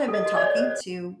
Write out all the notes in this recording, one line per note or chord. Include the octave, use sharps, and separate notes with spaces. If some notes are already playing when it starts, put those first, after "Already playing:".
A4
D#5
F#4
D5
C#5
C5